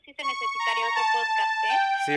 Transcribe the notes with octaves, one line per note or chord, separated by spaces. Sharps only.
C#6
A#5
A5
G5